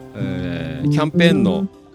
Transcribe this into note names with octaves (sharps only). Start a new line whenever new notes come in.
C3
D3
F3
G3
G3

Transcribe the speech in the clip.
えーキャンペーンの、